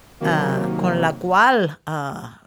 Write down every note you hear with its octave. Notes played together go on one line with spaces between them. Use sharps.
C3 D#3 F#3 A#3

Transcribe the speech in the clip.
uh, con la cual uh,